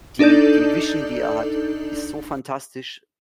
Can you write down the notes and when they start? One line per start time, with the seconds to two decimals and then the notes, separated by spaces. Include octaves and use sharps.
0.19 D4 D#4 A4 D5 G6